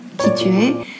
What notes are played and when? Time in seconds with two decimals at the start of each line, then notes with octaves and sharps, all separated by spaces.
0.19 C#5
0.23 A#2 D5
0.41 A#2
0.58 F3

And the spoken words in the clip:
qui tu es,